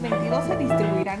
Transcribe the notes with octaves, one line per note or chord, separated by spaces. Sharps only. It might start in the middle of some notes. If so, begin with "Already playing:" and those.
Already playing: E3
D5
E3
E5
A2
D5
E3 E5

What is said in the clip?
22 se distribuirán